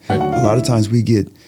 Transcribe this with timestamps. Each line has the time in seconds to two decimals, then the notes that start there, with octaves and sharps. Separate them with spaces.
0.10 D#2 D3 F#3 A3 D4 F#4 F#5
0.21 F#4 F#5
0.32 F4 F5
0.44 E4 E5